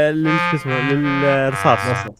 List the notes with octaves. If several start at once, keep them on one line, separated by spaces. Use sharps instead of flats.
F3
D3
F3
G2